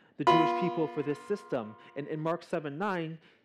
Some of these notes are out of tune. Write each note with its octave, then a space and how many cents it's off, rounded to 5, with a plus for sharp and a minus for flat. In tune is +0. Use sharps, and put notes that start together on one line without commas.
B3 -40 F4 +0 B5 +0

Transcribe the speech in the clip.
the Jewish people for this system. And in Mark 7 9,